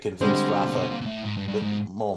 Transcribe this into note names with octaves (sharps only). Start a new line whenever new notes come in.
D3 G3 G#3 C4
G#3
F#3
C3
A#2
B2
A#2
A#2
A2
G#2
G2
G2
G#2